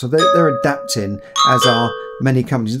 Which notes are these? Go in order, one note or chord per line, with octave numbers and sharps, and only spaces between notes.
C#5 D#6 G#6
C#6 D#6 E6
A4 B4 D6 G6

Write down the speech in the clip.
So they, are adapting, as are many companies.